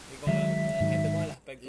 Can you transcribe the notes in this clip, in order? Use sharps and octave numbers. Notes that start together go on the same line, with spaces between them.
D#3 F#3 G#3 E5
G#2 D#3 F#3